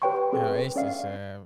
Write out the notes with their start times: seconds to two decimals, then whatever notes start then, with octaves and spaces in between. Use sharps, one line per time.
0.02 G4 B4 C#5 G5 C6 C#6
0.33 C4 G#4 A4 B4
0.76 C#4 D5 E5 F5 C7